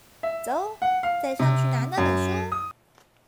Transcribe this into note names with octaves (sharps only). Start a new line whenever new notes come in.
E5
F#5
F5
C3
F#2
D#6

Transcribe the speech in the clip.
走，再上去拿那本书。